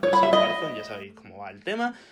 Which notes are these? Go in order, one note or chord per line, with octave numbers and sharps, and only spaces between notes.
C#5
B5
E5
D#5